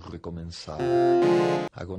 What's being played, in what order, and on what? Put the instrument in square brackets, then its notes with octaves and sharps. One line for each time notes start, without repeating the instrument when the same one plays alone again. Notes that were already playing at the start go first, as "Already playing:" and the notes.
[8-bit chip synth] C3 [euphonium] F4
[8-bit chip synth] D3 F3 G#3